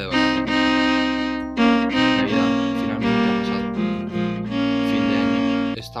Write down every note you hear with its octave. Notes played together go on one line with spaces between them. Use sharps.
C4 D#4
C4 D#4
A#3 C#4
C4 D#4
A#3 C#4
G3 A#3
F3 G#3
F3 G#3
A#3 C#4